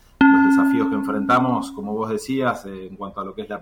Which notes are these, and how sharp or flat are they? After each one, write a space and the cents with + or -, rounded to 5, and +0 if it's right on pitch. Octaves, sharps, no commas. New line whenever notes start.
C#4 -20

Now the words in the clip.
los desafíos que enfrentamos, como vos decías, eh, en cuanto a lo que es la